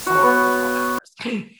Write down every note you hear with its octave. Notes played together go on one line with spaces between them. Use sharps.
F#4
C#5
B3